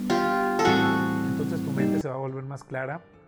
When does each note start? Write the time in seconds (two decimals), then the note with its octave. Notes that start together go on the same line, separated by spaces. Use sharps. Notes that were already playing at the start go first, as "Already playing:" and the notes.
Already playing: G3 B3 D4
0.10 F4 G4
0.59 A4
0.65 A2 E3 G3 C4 E4 F#4 G#4
1.76 G3 A#3 D#4 G4